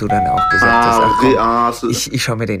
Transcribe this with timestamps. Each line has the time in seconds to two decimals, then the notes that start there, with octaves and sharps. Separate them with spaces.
0.10 F#5
0.38 E6
0.51 G#6
0.73 A#5
0.97 B5